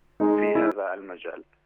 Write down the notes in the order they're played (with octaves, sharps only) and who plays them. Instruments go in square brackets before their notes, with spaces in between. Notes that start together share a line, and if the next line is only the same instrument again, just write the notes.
[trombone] G#3 [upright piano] D#4
[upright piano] E4